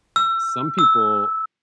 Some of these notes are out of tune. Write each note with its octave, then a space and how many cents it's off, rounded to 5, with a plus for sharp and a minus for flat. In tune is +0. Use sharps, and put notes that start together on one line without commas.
E6 +30
E6 -15